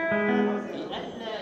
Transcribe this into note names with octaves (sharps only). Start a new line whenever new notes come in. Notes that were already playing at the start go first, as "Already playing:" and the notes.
Already playing: E4
G#3
B3